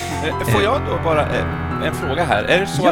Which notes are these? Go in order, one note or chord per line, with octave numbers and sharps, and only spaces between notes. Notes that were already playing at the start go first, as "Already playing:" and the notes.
Already playing: F1 F3 F5
F2 A5
C3 B5
F1 D6
F1
D3
E2
E2
E2
B2 E6
F1
F6
E2
E2 F6
E3 G5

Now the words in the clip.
Eh, Får jag då bara eh, en fråga här? Är det så Ja.